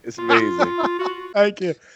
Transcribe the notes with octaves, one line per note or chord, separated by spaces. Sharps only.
F4
F#4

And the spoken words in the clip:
It's amazing. Thank you.